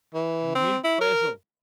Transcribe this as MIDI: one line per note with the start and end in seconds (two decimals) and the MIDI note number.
0.14 0.52 52
0.55 0.77 60
0.84 1.00 64
1.01 1.29 70